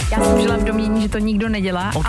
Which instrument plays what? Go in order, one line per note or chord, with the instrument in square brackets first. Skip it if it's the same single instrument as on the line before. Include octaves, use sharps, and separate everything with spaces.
[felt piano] G3 C#4 G#4 B4 E5